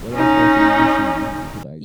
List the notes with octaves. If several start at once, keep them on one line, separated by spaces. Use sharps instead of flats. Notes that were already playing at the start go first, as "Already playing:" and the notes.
C#4 D#4